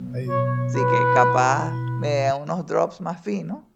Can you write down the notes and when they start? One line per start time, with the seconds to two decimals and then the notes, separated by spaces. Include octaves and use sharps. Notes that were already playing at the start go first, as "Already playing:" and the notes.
Already playing: B2 F#3 B3
0.29 B2 C#5
0.76 E4 B4
1.23 E4
1.71 B2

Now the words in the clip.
Ay. Así que capaz me da unos drops más finos.